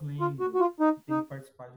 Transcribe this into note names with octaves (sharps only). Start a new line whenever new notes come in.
F4
F#4
F#4
F4
D#4
D#4